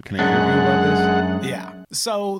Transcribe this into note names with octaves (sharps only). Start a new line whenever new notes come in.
F#2 G#3 D4 F#5